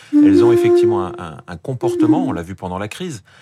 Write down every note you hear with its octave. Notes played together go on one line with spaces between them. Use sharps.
D4
F4
F4
D#4
C4